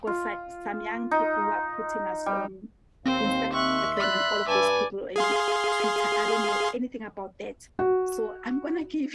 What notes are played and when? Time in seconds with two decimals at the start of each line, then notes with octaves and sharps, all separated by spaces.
0.07 F4
1.11 D#4
2.26 G3
3.05 D#2 C4 C5 F5
3.53 E5 C6 C#6 E6 F#6
3.97 D5 B5 F#6
4.48 G2 B4 D5 G#5 A5
5.16 G#4 F5 C6
7.79 F#4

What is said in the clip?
got some young people who are putting us on Instagram and all of those people in Twitter. I don't know anything about that. So I'm gonna give